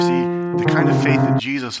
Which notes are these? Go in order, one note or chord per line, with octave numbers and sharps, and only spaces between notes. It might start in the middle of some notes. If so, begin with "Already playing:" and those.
Already playing: F3
F3
D#3
C#3
C3
C#3
C3
C#3